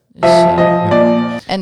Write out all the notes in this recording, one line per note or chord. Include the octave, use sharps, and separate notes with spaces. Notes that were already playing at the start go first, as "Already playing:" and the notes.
F3 E5
F3 D#5
A#2 D5